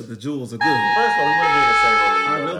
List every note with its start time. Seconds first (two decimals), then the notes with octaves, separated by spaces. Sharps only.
0.61 G#5 A#5
1.42 A4